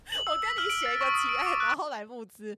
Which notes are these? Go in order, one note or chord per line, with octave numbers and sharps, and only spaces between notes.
F#7
E6
B6
F6
D7
A6
C#6
D#6
D7
D6
F#6